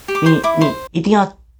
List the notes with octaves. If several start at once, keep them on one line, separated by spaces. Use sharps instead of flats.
G4
D6
C5 C6
E4 D6
C5 C6